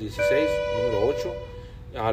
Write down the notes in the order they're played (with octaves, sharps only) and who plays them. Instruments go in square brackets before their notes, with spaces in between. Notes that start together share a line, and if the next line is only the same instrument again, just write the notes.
[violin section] B4 [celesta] D5 F#6 D7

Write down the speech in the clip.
16, número 8. A